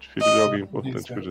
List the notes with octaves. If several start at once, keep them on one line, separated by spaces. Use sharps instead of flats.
D#5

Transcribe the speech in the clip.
filho de alguém importante Isso, que eu já é.